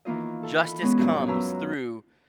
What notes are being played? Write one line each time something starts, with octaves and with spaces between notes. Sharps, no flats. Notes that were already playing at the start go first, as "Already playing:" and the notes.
D#3 E3 A#3 F4 D#5
A4
B5
G#3 B3 C#4
E2 G2 A#2 F#3
F#2 F#3 B4 A#5 E6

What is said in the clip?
Justice comes through